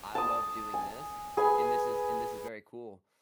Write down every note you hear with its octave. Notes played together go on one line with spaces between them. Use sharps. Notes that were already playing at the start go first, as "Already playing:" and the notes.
A5 D#6
G#5
G#4 B4 G#5